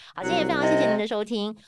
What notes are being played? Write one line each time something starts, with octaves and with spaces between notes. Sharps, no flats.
C2 F#3
C3 D#5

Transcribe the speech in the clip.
好，今天也非常谢谢您的收听。